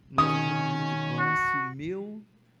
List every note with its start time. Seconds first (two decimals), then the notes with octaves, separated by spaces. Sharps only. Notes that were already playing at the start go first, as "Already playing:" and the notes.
0.18 B2 D#3 G#3 C#4 D#6
1.19 F#4